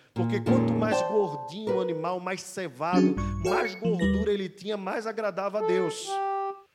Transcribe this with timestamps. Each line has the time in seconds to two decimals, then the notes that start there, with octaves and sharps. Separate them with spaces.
0.16 A#2
0.46 F2 A#2 D#3 G#3 A#3 C#4
0.91 C5 D5 G5 A5
1.67 A#4 B4
2.93 F#3 C#4 D4 F#4 G#4
3.17 A#1 G2 C#6
3.45 F#4 A4 C#5 F5 G5
3.65 C#7
3.85 F3
3.99 D#2 G3 B4 A#6
5.58 A4
6.06 G4